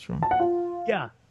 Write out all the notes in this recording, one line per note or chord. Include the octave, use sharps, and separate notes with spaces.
A5
F#5
F4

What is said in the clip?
Sure. Yeah,